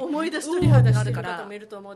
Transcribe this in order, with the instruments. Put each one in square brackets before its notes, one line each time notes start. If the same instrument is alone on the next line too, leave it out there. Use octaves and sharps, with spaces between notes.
[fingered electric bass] B2 G3 D4